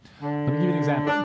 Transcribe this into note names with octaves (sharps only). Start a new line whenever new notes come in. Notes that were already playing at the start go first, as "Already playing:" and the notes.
D3
D4